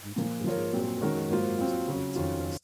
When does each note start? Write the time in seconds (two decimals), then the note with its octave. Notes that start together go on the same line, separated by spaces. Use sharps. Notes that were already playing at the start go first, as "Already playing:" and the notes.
0.16 A#2 F3 A#3
0.44 F3 A#3 F4 A#4 C#5
0.73 A#2 F#3 C4
1.01 D#3 G#3 C#4 F#4 A#4
1.30 G#2 F#3 A#3 F4 C5
1.59 F#3 C4 F4
1.88 C#3 F#3 C#4
2.16 F2 D#3 F#3 C#4 F4